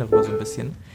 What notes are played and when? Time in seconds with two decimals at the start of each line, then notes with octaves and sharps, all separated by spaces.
0.12 A4